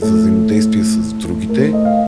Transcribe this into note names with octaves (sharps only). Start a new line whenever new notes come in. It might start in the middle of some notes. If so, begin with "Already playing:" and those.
A2 A4
A3
A2
A3
A2
A3
A2 A#4
C5
A3 D#5
F5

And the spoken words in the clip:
за взаимодействие с другите,